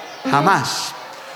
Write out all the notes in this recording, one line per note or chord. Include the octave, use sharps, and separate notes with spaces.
C4
G#4
D#4
A3